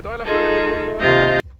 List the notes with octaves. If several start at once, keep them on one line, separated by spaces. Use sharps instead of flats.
D#4 F4 G#4 A4
D#2 C3 F4 D#5 F5 G6